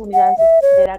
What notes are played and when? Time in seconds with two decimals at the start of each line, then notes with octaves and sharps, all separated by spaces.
0.14 F#5
0.38 E5
0.62 C#5